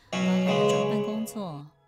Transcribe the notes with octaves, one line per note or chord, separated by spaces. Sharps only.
B2 F#3 C#4 C#5
C#3 G#3 B3
C#5